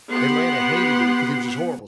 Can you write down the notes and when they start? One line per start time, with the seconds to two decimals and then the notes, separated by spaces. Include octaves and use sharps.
0.11 B3 G4 F#5 C6